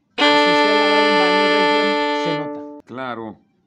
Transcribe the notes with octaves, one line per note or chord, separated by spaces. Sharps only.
D4 A4